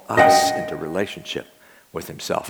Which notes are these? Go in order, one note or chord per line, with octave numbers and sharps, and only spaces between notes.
D#5 E5 F#5 G5